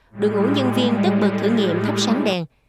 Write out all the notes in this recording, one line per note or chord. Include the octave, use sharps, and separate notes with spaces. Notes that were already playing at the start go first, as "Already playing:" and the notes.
A2 G3 G#3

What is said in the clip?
đội ngũ nhân viên tất bật thử nghiệm thắp sáng đèn.